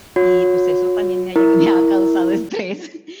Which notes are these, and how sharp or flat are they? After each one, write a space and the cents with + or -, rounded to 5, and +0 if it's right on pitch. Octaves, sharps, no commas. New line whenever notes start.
F#4 -40 C#5 +0
E4 +0 A#4 +0